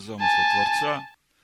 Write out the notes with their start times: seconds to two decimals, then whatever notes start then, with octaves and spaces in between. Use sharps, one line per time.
0.20 G#5 A5